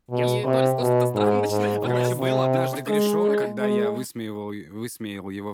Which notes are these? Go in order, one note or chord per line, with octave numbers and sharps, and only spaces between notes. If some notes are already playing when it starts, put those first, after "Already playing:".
B2
C3
B2
G#2
G#2
B2
C3
G#3
G#3